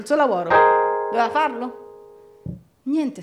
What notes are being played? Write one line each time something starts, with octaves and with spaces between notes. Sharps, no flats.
G#4 A#4 C5 D#5 G5 A#5